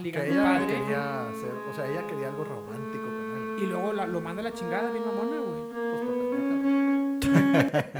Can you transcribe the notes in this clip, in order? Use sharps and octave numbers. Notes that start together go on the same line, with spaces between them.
C#4
G#3
A3
G#3
A3
A#3
A#3
B3
C#4
C#4
C#4